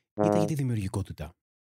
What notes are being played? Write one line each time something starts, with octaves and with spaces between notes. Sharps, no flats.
G#2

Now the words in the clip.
είτε για τη δημιουργικότητα.